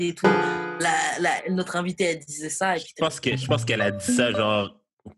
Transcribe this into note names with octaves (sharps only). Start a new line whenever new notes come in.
D3 F3 G#4 B4
C3
A#2
D5
B3
D5